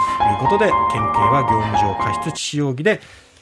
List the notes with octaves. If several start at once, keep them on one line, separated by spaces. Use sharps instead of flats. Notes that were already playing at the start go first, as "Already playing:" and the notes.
Already playing: C6
G#5
A#5
C6
D6
A#5
C6
A#5
G#5
C6